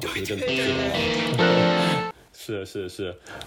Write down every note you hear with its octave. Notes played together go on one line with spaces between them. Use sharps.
C3
D#3 E3 A#3
F3 A3 C4 D4 A4 A#4 F#6